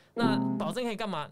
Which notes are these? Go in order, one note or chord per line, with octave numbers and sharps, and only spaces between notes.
A#3
C3 F3 G#3